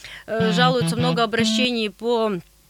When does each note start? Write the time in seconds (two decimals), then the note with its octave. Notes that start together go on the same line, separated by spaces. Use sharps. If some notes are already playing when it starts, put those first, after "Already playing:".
0.40 F#3
0.50 F3
0.61 E3
0.81 E3
1.00 E3
1.40 A3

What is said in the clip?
э, жалуются, много обращений по